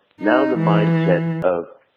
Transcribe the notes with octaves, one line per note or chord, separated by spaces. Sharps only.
D#4
E3